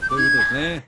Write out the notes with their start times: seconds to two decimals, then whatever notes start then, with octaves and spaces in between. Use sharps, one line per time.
0.02 G6
0.10 D6
0.18 G#6